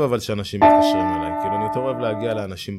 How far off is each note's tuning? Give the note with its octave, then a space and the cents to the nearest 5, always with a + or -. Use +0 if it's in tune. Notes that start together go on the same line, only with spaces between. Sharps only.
D4 +25 E5 +0 A5 -5